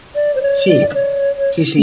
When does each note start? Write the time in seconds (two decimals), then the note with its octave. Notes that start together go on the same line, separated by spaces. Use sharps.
0.16 D5
0.36 C5
0.42 C#5
0.68 D5
0.95 C#5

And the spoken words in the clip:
Sí, sí, sí.